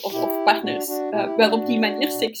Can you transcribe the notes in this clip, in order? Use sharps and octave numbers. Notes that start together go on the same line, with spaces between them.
B2 E4 G4
A#2 D4 F#4
D4 F#4
B2 E4 G4
E4
D4 F#4
A#2
B2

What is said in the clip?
of, of partners eh, wel op die manier seks